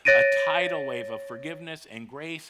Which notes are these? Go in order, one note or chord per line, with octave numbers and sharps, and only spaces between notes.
C#5 A6 A#6 D7 D#7